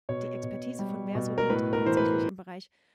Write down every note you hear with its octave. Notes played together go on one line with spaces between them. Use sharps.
B2 C#5
B2
G3
B2
A#4
A2 B4
A#4
E3 C5
B4